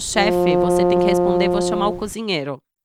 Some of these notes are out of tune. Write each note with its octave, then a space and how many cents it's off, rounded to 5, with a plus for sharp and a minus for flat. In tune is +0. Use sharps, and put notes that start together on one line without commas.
F3 +25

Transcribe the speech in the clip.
chefe, você tem que responder, vou chamar o cozinheiro.